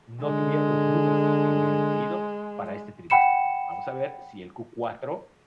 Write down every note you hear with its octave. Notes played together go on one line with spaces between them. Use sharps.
D3 G#3
F#5 G5 B5 C#7 E7